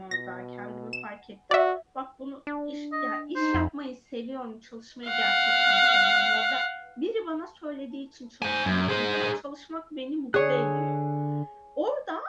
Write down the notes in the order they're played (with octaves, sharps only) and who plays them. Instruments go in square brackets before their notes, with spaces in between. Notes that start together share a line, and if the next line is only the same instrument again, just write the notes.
[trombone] B2 [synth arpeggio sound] A#6
[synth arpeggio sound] E7
[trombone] F#4 [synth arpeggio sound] D5 E5
[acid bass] D4
[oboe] D#5
[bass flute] D#4 [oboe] C5
[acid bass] F2
[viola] F5 F#5
[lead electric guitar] C5 G#5
F#2
G#4 C5
[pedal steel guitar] D3 F#6 [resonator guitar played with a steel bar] G#4 C#5